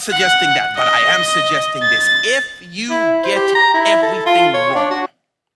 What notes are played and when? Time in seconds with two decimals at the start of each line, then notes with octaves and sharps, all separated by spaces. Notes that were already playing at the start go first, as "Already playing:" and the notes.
0.10 F#5
0.77 D#5
1.83 A6
2.90 E4
3.24 C5
3.36 G4
3.55 A#5
3.74 E4
4.02 A4
4.26 F4
4.54 C#5
4.75 D4
4.90 F#4